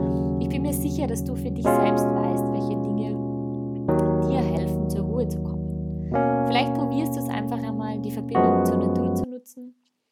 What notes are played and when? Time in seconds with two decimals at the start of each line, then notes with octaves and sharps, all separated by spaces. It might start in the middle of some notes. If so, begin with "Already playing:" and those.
Already playing: D#2 C#3 F#3 C#4
1.64 B2 G#3 C#4 F4
3.88 D#2 D#3 F#3
6.12 B2 A#3 C#4
8.35 F#2 F3 G#3 B3 F#4